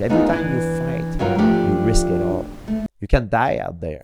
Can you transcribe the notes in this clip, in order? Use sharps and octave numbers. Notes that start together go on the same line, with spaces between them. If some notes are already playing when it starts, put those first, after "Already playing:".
B3 D4 D#4 F4 G#4 A#4
E3 D4
G2 F#3 F4 A#4
F3 A3 D4 F4 G4
A3